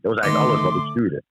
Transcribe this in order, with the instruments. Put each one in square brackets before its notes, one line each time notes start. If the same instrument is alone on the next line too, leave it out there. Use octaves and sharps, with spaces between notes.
[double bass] D3 A3 [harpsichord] D#3 B3 [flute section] C6 [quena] D6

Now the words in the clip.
Dat was eigenlijk alles wat ik stuurde.